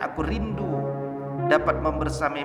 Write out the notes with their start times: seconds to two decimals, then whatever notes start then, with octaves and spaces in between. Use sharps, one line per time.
0.18 C#2
0.50 C#3
1.38 F4
1.58 C2